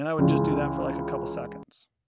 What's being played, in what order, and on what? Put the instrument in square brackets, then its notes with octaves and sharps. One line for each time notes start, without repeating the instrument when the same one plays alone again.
[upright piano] C#2 C#3 E3 G#3 C#4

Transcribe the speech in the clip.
And I would just do that for like a couple seconds.